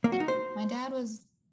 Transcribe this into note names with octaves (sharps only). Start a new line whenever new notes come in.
A#3
F#4
D#4
C5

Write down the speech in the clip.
Yeah. My dad was